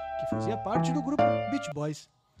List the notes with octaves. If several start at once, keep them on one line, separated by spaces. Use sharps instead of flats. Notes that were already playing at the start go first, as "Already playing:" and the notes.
Already playing: E5 G5
A2
E3
A2 D5 F5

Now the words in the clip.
que fazia parte do grupo Beach Boys.